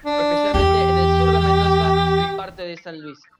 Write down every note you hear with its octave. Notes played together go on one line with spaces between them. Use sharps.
D4
E2 G4